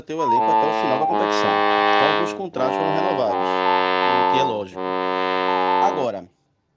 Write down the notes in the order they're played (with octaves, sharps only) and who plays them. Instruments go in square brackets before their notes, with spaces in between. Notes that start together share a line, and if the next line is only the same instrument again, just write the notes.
[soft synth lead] B5
A#5
[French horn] A2 [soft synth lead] A5
[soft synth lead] G5
[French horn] G#2 [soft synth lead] G#5
[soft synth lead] G5
[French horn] G2
[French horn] F#2 [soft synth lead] G#5
[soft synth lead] G5
G#5
A5
A5
[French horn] F#2
[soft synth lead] A5
G#5
A5